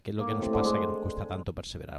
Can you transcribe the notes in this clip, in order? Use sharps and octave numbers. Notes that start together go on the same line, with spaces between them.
A#3
A2
C3
D3
G#3